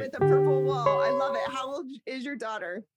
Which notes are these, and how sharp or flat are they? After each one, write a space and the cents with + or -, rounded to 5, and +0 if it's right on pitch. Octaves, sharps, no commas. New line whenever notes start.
D3 +0 G4 +0
C#5 +0 B5 +45